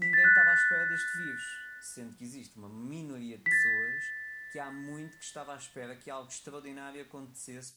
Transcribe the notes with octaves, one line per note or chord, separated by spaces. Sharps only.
B6
A6
F#6
A6
B6
A6